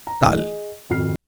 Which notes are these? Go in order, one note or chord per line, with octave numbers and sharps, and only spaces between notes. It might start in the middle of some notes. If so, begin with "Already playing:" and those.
A#5
E3 A3 D#4
G#4 D#5
D#1 G#1 F2 F#4 F6 C7